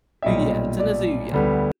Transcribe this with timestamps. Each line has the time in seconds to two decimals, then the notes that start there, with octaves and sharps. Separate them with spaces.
0.22 E5
0.26 B1 A#2 G3 D#5
0.80 D5
1.32 D2 D3 G3 B3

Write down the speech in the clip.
语言，真的是语言，